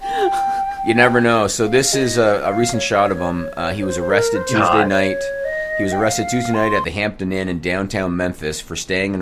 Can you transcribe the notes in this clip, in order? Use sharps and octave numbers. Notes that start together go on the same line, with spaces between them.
G5
F5
F5
D#5
F5
C#5
C5
C5
A#4
C5
C#5
D#5
G5
F5
C6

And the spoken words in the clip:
You never know. So this is a, a recent shot of him. Uh, he was arrested Tuesday God. night. He was arrested Tuesday night at the Hampton Inn in downtown Memphis for staying in